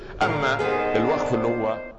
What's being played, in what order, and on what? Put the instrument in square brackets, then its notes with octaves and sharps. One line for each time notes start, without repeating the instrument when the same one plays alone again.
[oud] A#2 D3 A#4 [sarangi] F5
[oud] D#3 B3 G#4 [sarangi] C5
[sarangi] D4
C5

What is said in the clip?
أما الوقف اللي هو